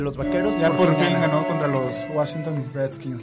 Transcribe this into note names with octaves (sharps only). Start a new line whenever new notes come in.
F#3 D4 C#5 E5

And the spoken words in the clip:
los Vaqueros, Ya por, fin, gana. ganó contra los Washington Redskins.